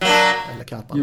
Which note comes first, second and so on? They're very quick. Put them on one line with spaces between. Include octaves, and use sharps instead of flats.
F#3 A#3 D4